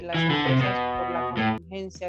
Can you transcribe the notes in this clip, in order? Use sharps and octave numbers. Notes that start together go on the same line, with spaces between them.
E3
D3
C3
B2
A2